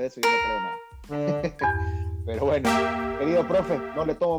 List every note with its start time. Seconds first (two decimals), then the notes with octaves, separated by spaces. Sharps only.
0.23 A#4
1.10 D3
1.59 E2 G2 G#6
2.65 A#3 G4 E5 G5 A#5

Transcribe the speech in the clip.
de eso, yo no creo nada. Pero bueno, querido profe, no le tomo